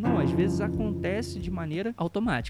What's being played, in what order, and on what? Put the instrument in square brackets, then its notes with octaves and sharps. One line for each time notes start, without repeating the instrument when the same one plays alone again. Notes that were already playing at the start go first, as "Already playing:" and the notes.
[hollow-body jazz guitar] F2 C#3 E3 F3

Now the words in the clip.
Não, às vezes acontece de maneira automática.